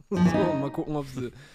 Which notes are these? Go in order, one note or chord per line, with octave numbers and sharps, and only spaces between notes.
F3
E3
D#4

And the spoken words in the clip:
so, mal gucken, ob, sie,